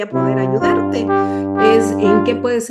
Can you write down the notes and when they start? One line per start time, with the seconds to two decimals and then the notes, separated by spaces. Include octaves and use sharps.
0.13 C3 E4
0.61 G2 F4
1.08 G4
1.57 G4
2.04 F4